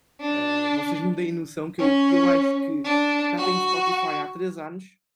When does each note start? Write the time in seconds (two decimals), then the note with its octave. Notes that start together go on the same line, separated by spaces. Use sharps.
0.20 D4
1.79 C#4
2.84 D4
3.37 F#4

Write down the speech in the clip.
Uh, vocês não têm noção que eu, eu acho que já tenho Spotify há 3 anos,